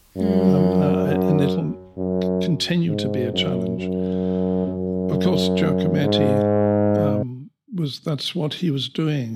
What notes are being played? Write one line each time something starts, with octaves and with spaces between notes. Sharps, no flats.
F#2
F#2
F#2
G#2
F#2
F#2
F#2
G#2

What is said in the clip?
Mm. Um, uh, and it'll continue to be a challenge. Of course, Giacometti um, was, that's what he was doing.